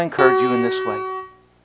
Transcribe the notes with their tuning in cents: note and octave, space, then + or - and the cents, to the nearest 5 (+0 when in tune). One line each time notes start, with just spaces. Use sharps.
F#4 +30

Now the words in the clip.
to encourage you in this way